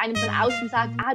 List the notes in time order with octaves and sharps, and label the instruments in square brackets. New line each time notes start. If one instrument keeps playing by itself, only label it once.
[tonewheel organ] G#2 G#3 [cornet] D#5
[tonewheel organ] A#3 [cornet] F5
[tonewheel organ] A#2 A#3